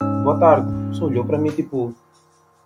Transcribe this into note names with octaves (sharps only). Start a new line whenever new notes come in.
G#2 G#3 C#4 E6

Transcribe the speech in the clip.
boa tarde. A pessoa olhou para mim tipo,